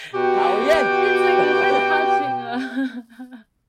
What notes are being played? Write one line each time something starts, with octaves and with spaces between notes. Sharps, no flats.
B2 F#4 G4 G5